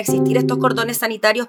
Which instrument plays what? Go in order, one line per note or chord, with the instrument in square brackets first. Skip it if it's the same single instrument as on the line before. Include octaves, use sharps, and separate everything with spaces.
[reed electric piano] D3 C4 F#4 G4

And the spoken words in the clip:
existir estos cordones sanitarios